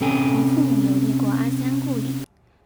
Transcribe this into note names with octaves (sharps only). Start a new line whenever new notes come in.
C3 C#4 A4 G5 G#5